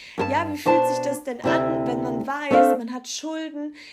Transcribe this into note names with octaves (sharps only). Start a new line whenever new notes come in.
G2 A#4 A5
B2 D4 C5 A5
D2 C3 E4 D5 E5
A3 C4 D4 C#5 F5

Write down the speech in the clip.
Ja, wie fühlt sich das denn an, wenn man weiß, man hat Schulden,